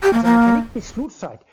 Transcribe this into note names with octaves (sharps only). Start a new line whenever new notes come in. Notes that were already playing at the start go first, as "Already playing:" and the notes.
G4
A#3
A#3